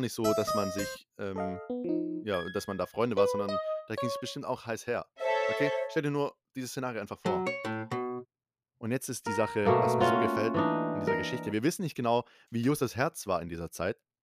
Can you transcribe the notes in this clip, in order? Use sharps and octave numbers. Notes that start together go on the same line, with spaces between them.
E5
D#5
C5
A4 D#5 F5
B3
F3 D#4
G#6
B4
D#5
C#5
A4 C5 C#5 E5
C5
F#3
C#5
A2
B2
A#4
B2 A3 A#3 A4
C#4 F4 F#4
E3 D4 D#4
A#4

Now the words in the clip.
nicht so, dass man sich, ähm, ja, dass man da Freunde war, sondern da ging es bestimmt auch heiß her. Okay? Stell dir nur dieses Szenario einfach vor. Und jetzt ist die Sache, was mir so gefällt in dieser Geschichte. Wir wissen nicht genau, wie Josefs Herz war in dieser Zeit,